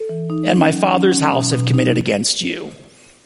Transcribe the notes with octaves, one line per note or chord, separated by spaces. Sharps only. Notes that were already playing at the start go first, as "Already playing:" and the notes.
Already playing: A4
E3
D#4
C#4
F#3
C#4
C#4
B2
B2
D#4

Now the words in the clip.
and my father's house, have committed against you.